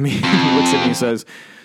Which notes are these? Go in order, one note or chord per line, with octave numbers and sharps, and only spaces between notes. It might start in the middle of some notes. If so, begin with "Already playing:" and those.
F2